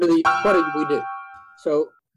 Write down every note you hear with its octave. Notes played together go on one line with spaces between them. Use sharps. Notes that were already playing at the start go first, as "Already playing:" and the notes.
G5 C#6 E6 F6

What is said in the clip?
do the what do we do? So